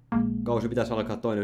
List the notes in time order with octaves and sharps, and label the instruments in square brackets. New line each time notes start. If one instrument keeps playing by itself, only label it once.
[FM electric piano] A#1 G#3 [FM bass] A#3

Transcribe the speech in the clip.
Kausi pitäisi alkaa toinen